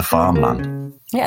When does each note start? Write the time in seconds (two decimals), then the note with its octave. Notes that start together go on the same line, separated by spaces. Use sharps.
0.12 B3
0.24 C3
0.35 A#3
0.47 B2
0.59 C#3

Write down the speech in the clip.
farmland. Yeah,